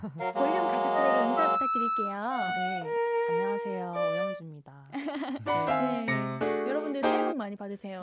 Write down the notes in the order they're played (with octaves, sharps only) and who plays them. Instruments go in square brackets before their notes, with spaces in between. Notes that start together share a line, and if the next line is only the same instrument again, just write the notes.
[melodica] F#3 A#4 F5
F#3 G#3 A#3
[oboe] D#5
E6
[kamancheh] F#5
A#4
D5
[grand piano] D4 D5 F#5 B5
C4 E5 F5 G#5
C3 A#6 C#7
A3 D4 F#4 G#4
A#3 D#4 G4 G#4 C5